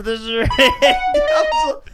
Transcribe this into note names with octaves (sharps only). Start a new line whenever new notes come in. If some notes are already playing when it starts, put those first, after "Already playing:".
B5
F#5
D5
D#5
A#5